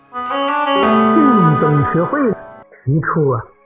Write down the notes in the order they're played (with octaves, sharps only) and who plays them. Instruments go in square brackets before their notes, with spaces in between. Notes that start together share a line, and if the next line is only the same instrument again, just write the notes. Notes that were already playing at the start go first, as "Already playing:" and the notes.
[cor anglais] B3
C#4
D4
C#4
[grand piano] G3
[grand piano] A3 [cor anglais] B3